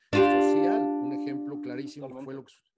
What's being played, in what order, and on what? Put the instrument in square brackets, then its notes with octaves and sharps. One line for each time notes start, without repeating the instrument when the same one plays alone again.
[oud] D4 F4 G4